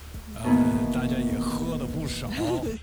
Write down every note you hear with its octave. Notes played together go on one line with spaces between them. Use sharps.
B2 D#3 E3 A#3 B3